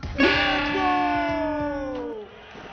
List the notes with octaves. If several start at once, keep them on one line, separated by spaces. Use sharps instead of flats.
D4 C#5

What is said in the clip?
¡Tiempo!